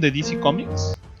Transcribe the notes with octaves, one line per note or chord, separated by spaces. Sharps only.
F3 A#3
F#2 D#3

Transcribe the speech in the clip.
de DC Comics